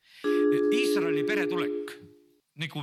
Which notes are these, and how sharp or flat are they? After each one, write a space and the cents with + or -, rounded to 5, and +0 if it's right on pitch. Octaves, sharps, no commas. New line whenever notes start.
D4 +0 F4 +0 G#4 +10